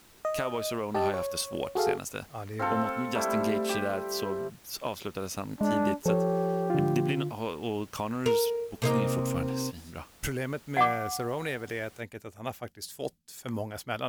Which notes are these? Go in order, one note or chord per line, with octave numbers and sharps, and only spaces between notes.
D#5
G4 D#5 A5
C#5
F#4 G#4 A4 F5
C4 F4 A4
G3 A3 E4
G4
G#3 D4
F3 G4 A4 C#5
D3 F4
A#4
C3 A#3 D#4
F#5 D6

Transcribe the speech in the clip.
Cowboy Cerrone har ju haft det svårt senaste. Ja, det det. Och mot Justin Gage där så avslutades han tidigt. Så att det, det blir, och och Connors boxning är fortfarande svinbra. Problemet med Cerrone är väl det enkelt att han har faktiskt fått för många smällar